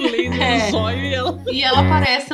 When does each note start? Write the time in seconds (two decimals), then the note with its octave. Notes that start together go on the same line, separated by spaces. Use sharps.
0.25 F2
0.74 F#2
1.74 F#2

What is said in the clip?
laser É. no zóio e ela E ela aparece